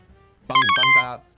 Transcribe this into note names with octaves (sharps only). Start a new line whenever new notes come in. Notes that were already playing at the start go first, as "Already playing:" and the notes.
C6
G#6
C#6
G6
C6